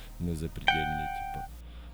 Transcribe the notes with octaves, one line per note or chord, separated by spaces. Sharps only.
F#5 G5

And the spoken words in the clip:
не запредельні, типу.